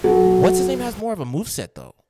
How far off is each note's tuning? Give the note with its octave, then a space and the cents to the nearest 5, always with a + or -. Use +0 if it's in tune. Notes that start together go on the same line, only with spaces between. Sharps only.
F#3 +0 A4 -35